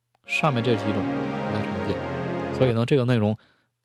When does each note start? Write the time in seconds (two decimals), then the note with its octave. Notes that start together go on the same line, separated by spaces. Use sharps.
0.24 A#2 G3 A#3 C#4 C#5 F5
0.57 C5 D#5
0.90 D#2 C#3 G#3 C4 D#4 G4 A#4
1.55 F2 C3 F3 A#4 C#5
1.88 G#4 C5
2.21 F2 C#3 G#3 F4 G#4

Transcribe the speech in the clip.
上面这几种不太常见，所以呢，这个内容